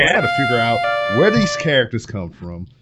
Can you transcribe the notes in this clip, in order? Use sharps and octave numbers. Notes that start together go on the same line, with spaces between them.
F5
D5